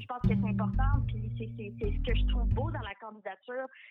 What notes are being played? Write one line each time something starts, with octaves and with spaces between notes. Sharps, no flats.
A#2 G3
F#1
A#2
D#1
G1
A2